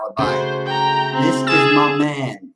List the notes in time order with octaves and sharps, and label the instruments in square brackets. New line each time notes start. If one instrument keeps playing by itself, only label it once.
[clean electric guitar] C#3 A3 F#4 [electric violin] C5
[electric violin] G5 A#5
C4
[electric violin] G#4 [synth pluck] E6 A6 E7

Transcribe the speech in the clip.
would buy it. This is my man,